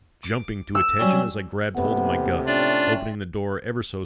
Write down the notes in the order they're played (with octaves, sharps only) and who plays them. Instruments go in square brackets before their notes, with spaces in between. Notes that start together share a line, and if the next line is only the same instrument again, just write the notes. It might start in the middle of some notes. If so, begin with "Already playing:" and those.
[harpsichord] D6
[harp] E6
[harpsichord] F#3 G3 C#4
[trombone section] A2 C3 [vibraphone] A#3 F#5 [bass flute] B3
[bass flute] C#4 [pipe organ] D4 F4 D5 [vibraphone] E5 G5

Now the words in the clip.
jumping to attention as I grabbed hold of my gun, opening the door ever so